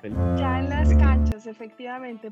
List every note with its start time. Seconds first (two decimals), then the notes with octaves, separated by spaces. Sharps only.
0.12 F2
0.74 D2